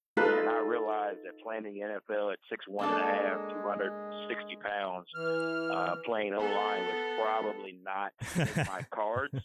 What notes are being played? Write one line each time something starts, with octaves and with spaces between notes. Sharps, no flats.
D#4 F4 A4 B4
G#3 A#3 D4 A4
E3 F6
B3 A4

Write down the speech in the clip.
And I realized that playing in the NFL at six one and a half, two hundred sixty pounds, uh, playing O line was probably not my cards.